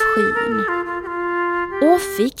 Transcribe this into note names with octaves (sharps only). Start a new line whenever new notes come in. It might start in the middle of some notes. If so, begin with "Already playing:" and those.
Already playing: A4
A#4
A4
F4
F4
G4
F4
G4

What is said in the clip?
skyn och fick